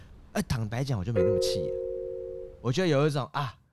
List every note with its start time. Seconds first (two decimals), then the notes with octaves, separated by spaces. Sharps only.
1.16 F#4 A#4 C5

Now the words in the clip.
哎，坦白讲，我就没那么气了。我觉得有一种啊，